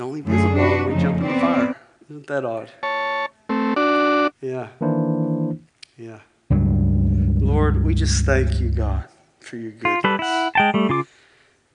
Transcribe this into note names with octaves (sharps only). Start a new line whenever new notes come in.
F#2 D3 A3 G#4
D4 F#4 B4
F2 C#3 F3 A3 D#4
B3 C4 D5
C#5 A5
A3 C4
D4 F#4 D5
D#3 E3 A#3 D4 E4 C5
C#2 G2 F#3
F4
G3 A4 B4
E4 F#5
G#3 G5 A5
G3 A3
C#3 F4 D6